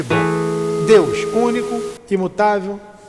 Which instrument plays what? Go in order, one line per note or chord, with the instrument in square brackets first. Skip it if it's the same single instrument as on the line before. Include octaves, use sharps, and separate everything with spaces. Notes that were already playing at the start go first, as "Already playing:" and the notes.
[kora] E3 A3 [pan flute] G#4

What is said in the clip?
e bom. Deus, único, imutável,